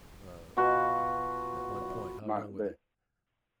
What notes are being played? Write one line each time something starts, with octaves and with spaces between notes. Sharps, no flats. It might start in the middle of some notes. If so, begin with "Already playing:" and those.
B2 F4 F#4 B4